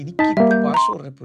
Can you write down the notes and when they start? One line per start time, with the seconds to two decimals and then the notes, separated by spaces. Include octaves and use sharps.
0.19 D#4 A5 B6
0.37 G3 A#3 E5
0.51 G6
0.74 A#5 C6